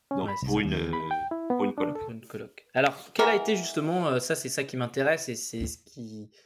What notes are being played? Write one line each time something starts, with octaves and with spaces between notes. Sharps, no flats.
C#4
B5
C2
D#2
B5
G5
E4
B3
D4
A4
E3 G#3 B3 A#4